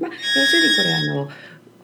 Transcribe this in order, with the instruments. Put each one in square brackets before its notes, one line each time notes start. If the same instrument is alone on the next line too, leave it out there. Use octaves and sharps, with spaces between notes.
[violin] G#6 A#6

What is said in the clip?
まあ、要するにこれあの